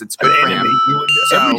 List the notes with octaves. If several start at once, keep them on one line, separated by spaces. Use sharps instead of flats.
E6
F7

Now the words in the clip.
It's good for enemy. him. so, every